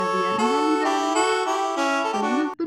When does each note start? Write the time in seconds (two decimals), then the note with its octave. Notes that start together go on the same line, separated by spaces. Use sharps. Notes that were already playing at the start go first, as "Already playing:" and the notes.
Already playing: A4 C#5
0.38 F#4 A4
0.85 E4 G4
1.15 F#4 A4
1.46 E4 G4
1.76 C#4 E4
2.04 A4
2.13 G4
2.22 D4 F#4